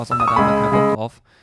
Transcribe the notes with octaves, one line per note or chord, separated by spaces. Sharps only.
E6
D#6
C#6
C#2 C#3 G#3 B5
C#3 G#3